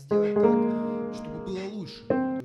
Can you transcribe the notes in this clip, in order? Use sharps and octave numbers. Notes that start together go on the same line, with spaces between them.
G#3
G#3
A#3
C4